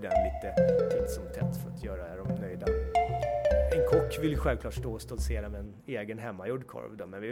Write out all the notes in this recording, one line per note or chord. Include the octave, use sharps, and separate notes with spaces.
E5
C2 F5
C3 F3 C5
B4
A4
B4
C2
C3 F3
C2
C3 F3
C2 A4
F5
B2
D5
D5
C2 C5
B4
B2 A4
C2
B2
C2